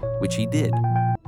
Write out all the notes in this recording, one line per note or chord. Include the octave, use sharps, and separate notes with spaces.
A#2 C#5
F3
A#2
A#2
A#2 G#5
G5
F3
G5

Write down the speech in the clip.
which he did.